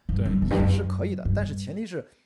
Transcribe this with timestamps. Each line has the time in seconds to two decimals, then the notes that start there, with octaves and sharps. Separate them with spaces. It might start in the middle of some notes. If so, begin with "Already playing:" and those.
0.09 G2
0.25 F#2
0.42 E2
0.51 G2
0.59 F#2
1.25 G2